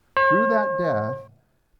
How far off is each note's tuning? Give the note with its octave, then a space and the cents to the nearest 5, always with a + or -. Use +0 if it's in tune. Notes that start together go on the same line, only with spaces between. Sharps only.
C5 +45